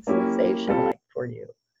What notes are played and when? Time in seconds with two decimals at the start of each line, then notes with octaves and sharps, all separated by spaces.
0.07 F#3 A#3 C#4 E4 G4
0.68 G3 C4 F4 A4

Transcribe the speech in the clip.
sensation like for you?